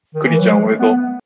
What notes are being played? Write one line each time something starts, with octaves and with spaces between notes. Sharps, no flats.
D#3
E3
F#3
G#3
A3
B3
B3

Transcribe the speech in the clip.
クリちゃんおめでと